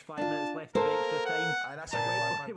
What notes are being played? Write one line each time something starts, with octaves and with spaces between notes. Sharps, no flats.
D4 F4 A5
A#3 A4 A#4 C5
F#5
A#2 A5